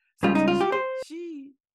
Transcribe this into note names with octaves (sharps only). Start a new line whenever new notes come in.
C#2 C#3 G3 F4
D#4
F4
G4
C5